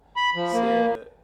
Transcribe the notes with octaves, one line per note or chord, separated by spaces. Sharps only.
B5
F3
A#3